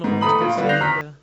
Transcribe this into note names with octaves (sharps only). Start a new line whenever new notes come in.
G#2 B3
E2 A3 A#5 B5 D#6 F#7
A#1 F4
D3 G3 B3 F4
F#6 G6 A#6 C7 F7
E2 A#5 F6 B6